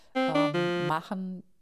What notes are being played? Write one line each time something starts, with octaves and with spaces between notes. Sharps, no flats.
C4
D4
F3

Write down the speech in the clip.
ähm, machen.